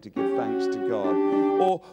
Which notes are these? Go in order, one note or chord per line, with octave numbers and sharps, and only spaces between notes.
C#4 G4
F#4
D4 G4
D4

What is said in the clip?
to give thanks to God. Or